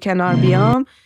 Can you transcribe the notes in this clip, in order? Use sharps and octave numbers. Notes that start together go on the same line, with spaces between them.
C3 D#3 A#3 C6